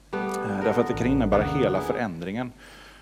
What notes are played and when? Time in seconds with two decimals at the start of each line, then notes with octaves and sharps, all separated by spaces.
0.13 G3 A3 B3
0.61 D3 B3 A#4
0.94 A1
1.32 D#2 C#3 A#3 B3
1.75 E4 G#4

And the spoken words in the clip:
Därför att det kan innebära hela förändringen